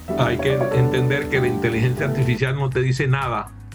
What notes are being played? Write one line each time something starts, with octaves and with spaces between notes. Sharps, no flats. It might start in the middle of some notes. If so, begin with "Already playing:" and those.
E2 D3 G3 E5
C#5
D5
C#5
D3 G3 B3 D4 A4
G2 D3 A3 G4
A2 E3 B3 G4
A4
A4